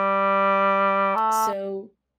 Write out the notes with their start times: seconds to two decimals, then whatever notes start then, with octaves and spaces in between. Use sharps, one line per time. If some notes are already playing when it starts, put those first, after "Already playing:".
Already playing: G3
1.15 A3